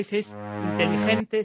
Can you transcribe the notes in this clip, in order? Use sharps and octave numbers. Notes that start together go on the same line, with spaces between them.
G#2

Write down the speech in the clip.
es es inteligente,